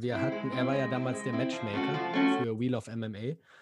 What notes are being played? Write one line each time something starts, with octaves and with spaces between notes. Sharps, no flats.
C4 E4
G#3
C4 E4
G#3
C4 E4
G#3
C4 E4
F3
A3 C#4 F#4
F3
A3 C#4 F#4